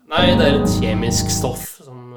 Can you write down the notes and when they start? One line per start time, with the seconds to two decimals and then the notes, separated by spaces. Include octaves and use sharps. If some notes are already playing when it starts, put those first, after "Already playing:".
0.17 G#1 F#2 D#3 A#3 C#4
0.33 G#3
0.43 C#4
0.47 G#3 B3
0.62 G#1 F#2 D#3
1.07 G#1 F#2 D#3